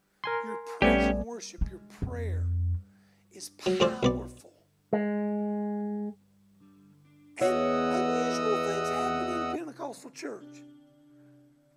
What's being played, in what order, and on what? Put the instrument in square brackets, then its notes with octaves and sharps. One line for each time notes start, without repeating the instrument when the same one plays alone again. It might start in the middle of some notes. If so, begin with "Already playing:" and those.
[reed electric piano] A#4 G#5 C6
[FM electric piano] A#1 G3 D5 [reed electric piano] A3 B3 G#5 [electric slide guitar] C#4 G4
[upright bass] G#3
F2
[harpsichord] F#3
A2 F3 G#4 C5 D5
B1 B3 D5
[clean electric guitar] G#3
[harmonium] E2 F#5 [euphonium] B3 [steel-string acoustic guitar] C#5 [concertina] D#5 D#6 E6